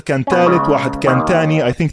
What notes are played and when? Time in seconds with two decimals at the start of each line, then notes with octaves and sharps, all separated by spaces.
0.27 C#4
0.32 B2 B3
0.46 C#2 C#3
1.06 D#2 D#3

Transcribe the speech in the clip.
كان ثالث واحد كان ثاني. I think